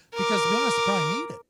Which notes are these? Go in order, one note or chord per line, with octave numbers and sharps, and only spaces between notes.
A#4 D6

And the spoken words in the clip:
because, to be honest, you probably need it.